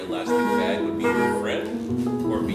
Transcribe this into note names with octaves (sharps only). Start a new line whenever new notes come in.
E4
B3
G#3
B4
E4
B3
G#3
B4
E4
A#3
B2
G#4
E4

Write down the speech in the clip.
elastic bag would be your friend or be